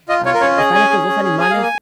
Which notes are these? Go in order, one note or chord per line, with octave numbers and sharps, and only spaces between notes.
F4 D#5
F4 C#5
A#4
C#4 C#5
G#4 D#5
C#4 G#5
G#4
C#4
G#4
G#4 G#5
A#3 F5
G#5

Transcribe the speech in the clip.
ah, están estos dos animales